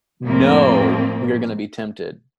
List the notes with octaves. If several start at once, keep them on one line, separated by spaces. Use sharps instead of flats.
F2 A2 A#3 C4